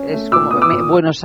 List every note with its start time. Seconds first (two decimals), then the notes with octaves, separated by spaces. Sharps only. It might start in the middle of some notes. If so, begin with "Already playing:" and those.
Already playing: C#4
0.13 A3
0.32 A#2 D6 E6
0.51 B3 D#6
0.62 D6 E6
0.72 A#2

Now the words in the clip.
es como me- Buenos